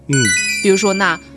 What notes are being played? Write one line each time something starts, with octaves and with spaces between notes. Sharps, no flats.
F#6
B6
D#7
D7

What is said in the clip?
嗯比如说，那